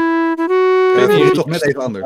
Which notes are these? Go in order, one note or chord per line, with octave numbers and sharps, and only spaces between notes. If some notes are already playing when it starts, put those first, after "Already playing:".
Already playing: E4
E4
F#4
G#4
F#4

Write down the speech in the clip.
Vind je toch net even anders.